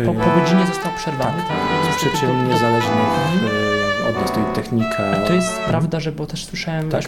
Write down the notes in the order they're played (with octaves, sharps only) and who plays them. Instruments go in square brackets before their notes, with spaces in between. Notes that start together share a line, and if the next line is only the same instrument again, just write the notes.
[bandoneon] E3 B3 E4 B4 [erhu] A4
[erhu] G4
A4
[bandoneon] F#2 D3 G3 B3 [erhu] B4
[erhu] A4
A4
[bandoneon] G2 E3 B3 [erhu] B4
[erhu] C5
D5
[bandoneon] D2 C3 F#3 B3 F#4
[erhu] E5
[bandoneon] F#3 A3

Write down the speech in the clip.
Po, po godzinie został przerwany, tak? tak? I z przyczyn do, niezależnych mhm. E, od nas, to i technika... A to jest mhm. prawda, że, bo też słyszałem, tak?